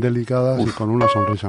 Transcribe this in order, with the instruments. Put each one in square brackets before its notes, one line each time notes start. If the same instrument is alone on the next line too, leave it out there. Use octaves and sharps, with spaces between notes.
[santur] C#5 [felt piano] C#6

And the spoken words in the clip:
delicadas y con una sonrisa